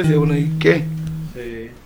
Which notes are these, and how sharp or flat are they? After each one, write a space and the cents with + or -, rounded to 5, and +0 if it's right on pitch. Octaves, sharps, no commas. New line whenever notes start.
D#3 +35